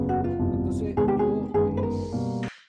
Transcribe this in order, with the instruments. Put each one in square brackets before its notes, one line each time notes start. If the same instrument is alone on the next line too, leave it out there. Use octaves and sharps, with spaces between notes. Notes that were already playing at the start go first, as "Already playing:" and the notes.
Already playing: [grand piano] F#1 E2 C#3 F#3 B3
[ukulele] F#4
F4
[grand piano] G1 F2 C3 E3 G3
[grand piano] E2 C3 D#3 G#3 B3 [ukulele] G#4
[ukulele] G4
G#4
[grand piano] G1 F#2 D#3 G#3 B3 [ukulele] G#4
[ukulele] B4
A#4
[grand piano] B2 G3 A#3